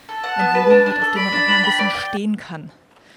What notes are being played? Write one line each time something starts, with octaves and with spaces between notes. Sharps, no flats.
A4
F#5 A5
B3
B4
D4
D4
A4
D5 B5
D4
D4
G5
D5
G5